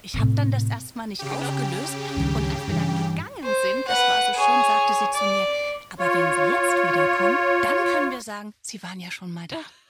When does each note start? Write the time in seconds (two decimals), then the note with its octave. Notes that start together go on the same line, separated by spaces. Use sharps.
0.14 A2 C3
1.19 C#3 G4
2.16 C#2 G2 D#3
2.68 G2 E3
3.42 C5
3.87 B4 F#5
4.35 G#4 C#5
5.14 D5
5.99 F4 C#5